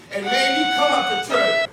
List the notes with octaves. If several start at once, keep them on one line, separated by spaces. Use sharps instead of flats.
F#5
E5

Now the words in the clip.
and made me come up to church.